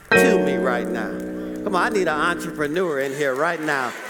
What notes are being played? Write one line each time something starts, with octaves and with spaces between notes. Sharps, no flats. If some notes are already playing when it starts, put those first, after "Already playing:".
B1 F#3 A3 A#4 G6 A#6 D#7